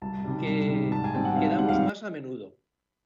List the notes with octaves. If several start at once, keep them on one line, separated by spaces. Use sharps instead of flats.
C2 A5
C3 D#3 G3
C2
C3 D#3 G3
G#2 A5
G#5
D#3 G3 C4 G5
F#5
G#2 F5
D#3 G3 C4 F#5
F5